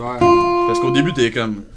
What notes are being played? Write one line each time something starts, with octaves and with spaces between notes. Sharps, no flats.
F4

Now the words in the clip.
Ouais. Parce qu'au début, t'es comme.